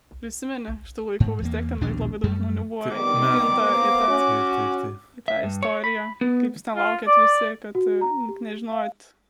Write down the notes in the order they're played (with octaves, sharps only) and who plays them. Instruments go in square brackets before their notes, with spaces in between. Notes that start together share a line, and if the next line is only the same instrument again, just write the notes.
[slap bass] G#2
E2 A#3
A#1 D#2 B2 D4
F#2 G3 A3
[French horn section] D#3 G3 B3 [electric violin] D6
[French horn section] A#3 B3 C5
C#4 F#4
[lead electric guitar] E5
G2
C#5
B5
B3
[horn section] F4
D5
[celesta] F#4
A#5
G4
F5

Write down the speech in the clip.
prisimeni. Iš tų laikų vis tiek ten labai daug žmonių buvo taip, įpinta į tą, taip, taip, taip. į tą istoriją. Kaip jūs ten laukėt visi, kad nežinojot,